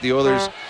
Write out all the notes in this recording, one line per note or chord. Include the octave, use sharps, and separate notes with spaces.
G3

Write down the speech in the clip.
The Oilers,